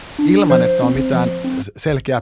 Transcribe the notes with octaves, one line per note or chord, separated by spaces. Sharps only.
D4
F3 C5
C4
F3
C4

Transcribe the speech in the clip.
ilman, että on mitään selkeää